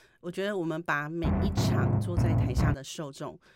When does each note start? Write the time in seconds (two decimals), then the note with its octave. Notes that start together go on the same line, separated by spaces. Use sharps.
1.24 F#1 E2 G3
1.57 G#2 C3 F3
2.17 B1 G2 A#2 C#3
2.57 D#1 A#1 G#2 D3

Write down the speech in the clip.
我觉得我们把每一场坐在台下的受众，